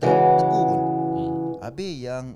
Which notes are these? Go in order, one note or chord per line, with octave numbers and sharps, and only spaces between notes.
C#3 E3 G#3 F#4